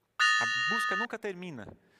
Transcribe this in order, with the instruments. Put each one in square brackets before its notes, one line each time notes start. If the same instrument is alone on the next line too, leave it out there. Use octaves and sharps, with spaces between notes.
[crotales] D#6 F#6 A6 A#6 F7